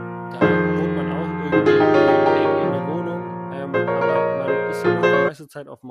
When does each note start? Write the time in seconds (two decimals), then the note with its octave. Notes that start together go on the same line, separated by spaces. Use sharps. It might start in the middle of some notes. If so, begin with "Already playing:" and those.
Already playing: A#2 F3 A#4
0.41 F2 D#3 G#4 C5
1.52 G#2 G#4 C5
1.56 D#3
1.66 F4 G#4
1.80 D#4 G4
1.94 C#4 F4
2.08 D#4 G4
2.26 G4 A#4
2.45 A#4 C#5
2.63 A#2 F3
3.74 A#2 F3 G#4 C5
3.87 A#4 C#5
4.01 A#4 C#5
4.09 D#5
4.15 A#4 C#5
4.48 G#4 C5
4.84 A#2 F3 F4 G#4
5.03 G#4 C5
5.13 C#5